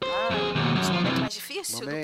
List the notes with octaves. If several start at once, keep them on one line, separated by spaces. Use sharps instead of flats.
C5
F2 G#4
D#2 B2
F#2
F3
C3 E3